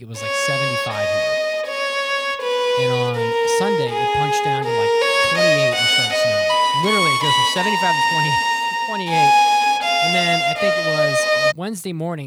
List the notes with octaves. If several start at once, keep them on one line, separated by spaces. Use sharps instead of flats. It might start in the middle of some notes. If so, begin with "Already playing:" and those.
C#5
D#5
C#5
B4
A#4
G#4
A#4
C#5
D#5
F#5
D#5
B5
C#6
B5
A#5
G#5
F5
D#5